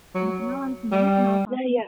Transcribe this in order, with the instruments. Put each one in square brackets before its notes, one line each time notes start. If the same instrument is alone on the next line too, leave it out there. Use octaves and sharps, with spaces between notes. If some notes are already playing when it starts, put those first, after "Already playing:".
[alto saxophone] F#3
G3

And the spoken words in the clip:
ada kenalan. Sebenarnya kenal sama ya, ya.